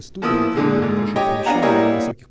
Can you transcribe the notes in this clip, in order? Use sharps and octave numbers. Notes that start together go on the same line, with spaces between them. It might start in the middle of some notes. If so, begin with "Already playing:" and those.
F3 A#3 B3 E4 D#6 E6
A#2 D3 G#3
G#2
G4 C#5 D#5 G5
B3 D4 F5 F#5 G#5 A#5
G3 A#3 E4 C#5 D#5